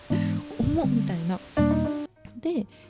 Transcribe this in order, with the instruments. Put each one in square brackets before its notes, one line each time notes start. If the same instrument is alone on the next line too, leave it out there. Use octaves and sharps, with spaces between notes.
[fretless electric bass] G#2 E3 G#3 B3 [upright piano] D4
[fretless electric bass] D3 G3 C4
[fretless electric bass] E2 B2 G3 A#3 [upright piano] D4
[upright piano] D#4
D4